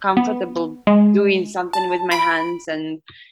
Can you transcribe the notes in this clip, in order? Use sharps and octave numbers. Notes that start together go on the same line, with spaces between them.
B3
G#3
A5
B5 D7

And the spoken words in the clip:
comfortable doing something with my hands and